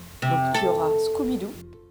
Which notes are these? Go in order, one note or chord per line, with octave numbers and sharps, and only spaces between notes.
C3
A4